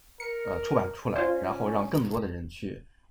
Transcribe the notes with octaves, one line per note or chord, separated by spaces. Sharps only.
A#4 C#7
C#4 F4 C5 D5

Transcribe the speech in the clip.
呃出版出来，然后让更多的人去。